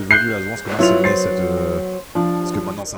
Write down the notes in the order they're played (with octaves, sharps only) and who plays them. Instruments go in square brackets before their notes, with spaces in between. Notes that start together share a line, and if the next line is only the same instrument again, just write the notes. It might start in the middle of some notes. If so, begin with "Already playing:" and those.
[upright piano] F#6 G6 C7
[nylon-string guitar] F#3 B3 [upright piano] E4 F4 F7
[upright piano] C5 A6 C7
[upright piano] F3 [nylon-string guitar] D4